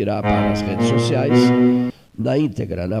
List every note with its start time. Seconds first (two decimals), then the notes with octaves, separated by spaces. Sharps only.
0.24 G#2
0.77 A#2
1.30 B2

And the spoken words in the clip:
irá para as redes sociais na íntegra, né?